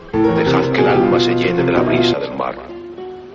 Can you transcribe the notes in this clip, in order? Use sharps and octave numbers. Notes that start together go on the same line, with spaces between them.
A2 A4
A#4
E3
A#4
C3
C3
B2 G#4
G4
B2
F4
B2
B2
F3
C3
B2 D#4
E4
B2
F4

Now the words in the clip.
Dejad que el alma se llene de la brisa del mar.